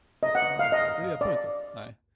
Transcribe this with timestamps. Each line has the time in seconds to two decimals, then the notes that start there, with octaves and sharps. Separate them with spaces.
0.23 D#5
0.35 F#5
0.59 F5
0.72 D#5
1.21 D5